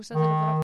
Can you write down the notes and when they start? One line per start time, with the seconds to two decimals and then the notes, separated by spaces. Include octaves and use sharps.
0.14 D#3